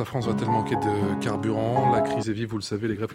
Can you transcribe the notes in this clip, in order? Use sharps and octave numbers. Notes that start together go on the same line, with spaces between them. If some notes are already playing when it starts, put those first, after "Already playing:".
C#3 G#3 C#4 F#4
A5
G#5
C#3 G#3 C#4 F#4
C#3 G#3 C#4 F#4 G#5
E5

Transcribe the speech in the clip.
La France va-t-elle manquer de carburant La crise est vive, vous le savez, les grèves